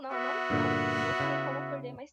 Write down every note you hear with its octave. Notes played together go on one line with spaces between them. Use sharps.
B3 F#4 E5
G2 A#2 D3
C#3 E4